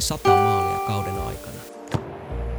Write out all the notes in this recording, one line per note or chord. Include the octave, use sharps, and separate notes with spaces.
G4 F#5